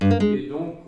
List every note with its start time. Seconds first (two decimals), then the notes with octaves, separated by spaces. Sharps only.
0.01 G2
0.11 A#3
0.20 G#3